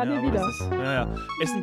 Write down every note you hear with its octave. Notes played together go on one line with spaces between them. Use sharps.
A5
D#2
D#6
F#2
F#4
F6
A1
E6
C#6
G#5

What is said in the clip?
ja, ja, aber wieder. Das ist, ja, ja. Essen mhm.